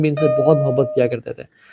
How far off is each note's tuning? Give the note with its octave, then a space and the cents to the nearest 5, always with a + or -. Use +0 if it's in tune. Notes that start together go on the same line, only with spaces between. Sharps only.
D#5 -25